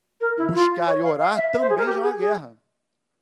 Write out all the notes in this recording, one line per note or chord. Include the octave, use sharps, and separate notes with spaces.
A#4
E4
F4
C#5
F5
F5
E5
E5
C5
G#4
A#4
G4
G#4
G#4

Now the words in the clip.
buscar e orar também já é uma guerra.